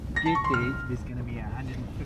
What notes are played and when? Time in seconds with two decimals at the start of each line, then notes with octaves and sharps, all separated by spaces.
0.16 A#6
0.26 A5
0.35 C#6
0.44 C6
0.54 F6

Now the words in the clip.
get there, there's going to be 150.